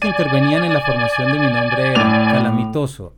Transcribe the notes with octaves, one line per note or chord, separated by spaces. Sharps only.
D5 G#5 D#7
A2 D6 F7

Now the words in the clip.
que intervenían en la formación de mi nombre eran calamitoso,